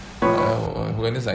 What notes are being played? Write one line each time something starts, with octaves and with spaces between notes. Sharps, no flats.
A#1 A2 F3 B4 C#5
B4 C#5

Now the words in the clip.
uh, organizar.